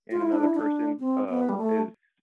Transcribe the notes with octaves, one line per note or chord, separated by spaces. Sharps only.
F4
E4
D4
E4
D4
C4
B3
G3
A3